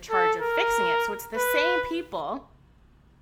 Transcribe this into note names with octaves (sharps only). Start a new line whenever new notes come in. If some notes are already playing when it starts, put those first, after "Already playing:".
A4
A#4
B4